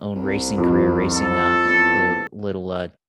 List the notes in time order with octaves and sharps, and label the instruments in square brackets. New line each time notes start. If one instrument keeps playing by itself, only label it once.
[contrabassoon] C2
[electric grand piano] F2
[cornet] A4
[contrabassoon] E2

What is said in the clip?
own racing career, racing uh, the little uh,